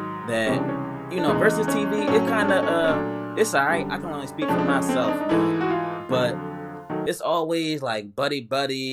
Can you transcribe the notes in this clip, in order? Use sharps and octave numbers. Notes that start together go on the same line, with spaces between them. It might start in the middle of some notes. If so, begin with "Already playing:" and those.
Already playing: G#2 D#3 F#3
C#2 C3 E3 G3 C#4
D4
C#4
D4
E2 C#3 E3 G#3 D#4
C#4
D4
A2 F#3 A3 C#4
C#4
D4
C#4
C#4
D4
C#4
A#2 F#3 A3 D4
F#2 D3 G3
C#4
F2 C#3 F3 G#3 D4
D4
C#4
C4
D#4
D4
D#4
G#2 E3 A3 E4
F#4
F4
F2 D3 F#3
D#3 F#3 A3